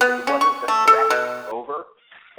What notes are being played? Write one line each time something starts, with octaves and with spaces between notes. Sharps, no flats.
B3
C#4
C#6
A3
A4
B2